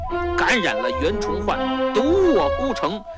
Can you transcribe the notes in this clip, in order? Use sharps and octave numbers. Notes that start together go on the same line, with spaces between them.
F4
C5
G#3
C4
C#5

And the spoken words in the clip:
感染了袁崇焕，独卧孤城，